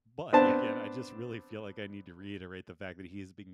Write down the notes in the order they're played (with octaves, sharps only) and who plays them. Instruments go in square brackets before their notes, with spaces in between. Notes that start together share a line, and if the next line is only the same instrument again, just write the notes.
[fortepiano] B3 C4 D4 C5 A5